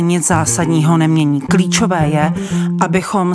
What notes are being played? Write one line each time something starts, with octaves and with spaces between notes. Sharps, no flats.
A2
A#2
C3
F3
D3
E3
F3
G3
F3